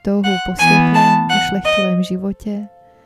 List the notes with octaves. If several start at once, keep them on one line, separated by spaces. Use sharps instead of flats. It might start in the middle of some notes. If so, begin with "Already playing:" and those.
F#5
E3 B3 G#5
A5
F#5
D#5